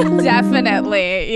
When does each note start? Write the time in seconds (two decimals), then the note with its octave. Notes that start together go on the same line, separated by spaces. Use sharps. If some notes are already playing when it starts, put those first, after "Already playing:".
Already playing: F3 D#4
0.12 F4
0.31 G3
0.51 C4
0.71 C4